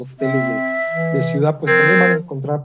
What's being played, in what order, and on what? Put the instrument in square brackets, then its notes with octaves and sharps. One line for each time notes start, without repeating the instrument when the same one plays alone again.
[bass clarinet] C4 [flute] E5
[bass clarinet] E3
[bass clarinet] F3 [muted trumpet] C4 [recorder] A#4 [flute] G#6